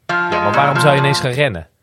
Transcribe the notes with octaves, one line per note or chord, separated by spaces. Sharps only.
F3 F4
G#3
A#2
F3
A#2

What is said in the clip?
Ja, maar waarom zou je ineens gaan rennen?